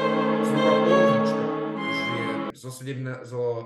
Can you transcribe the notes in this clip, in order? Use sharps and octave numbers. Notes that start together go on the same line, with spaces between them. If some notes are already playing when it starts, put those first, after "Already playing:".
Already playing: D#3 A3 C#4 C5
C5
C#5
E3 G#3 C#4 E4 C6